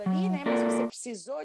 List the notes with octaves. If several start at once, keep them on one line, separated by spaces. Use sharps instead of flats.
F#3
A#3 F4 A4 A#4 D5